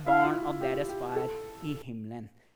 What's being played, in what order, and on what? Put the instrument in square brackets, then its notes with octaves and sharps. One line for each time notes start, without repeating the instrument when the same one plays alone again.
[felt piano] E4 [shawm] F5
[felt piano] F4
F4
G4
G4
A4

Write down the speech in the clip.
barn av deres far i himmelen.